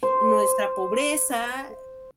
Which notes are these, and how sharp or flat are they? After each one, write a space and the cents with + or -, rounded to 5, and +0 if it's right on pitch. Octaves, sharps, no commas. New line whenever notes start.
C5 -5